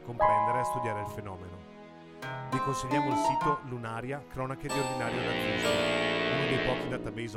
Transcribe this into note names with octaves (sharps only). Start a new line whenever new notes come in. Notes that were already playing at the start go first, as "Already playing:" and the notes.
D#5 G#5 B5 C6
C3
C4
D4
E4
A#5
F3
C4 D#4 G4 A5
A#1 E2
A3 D4 A#4 B5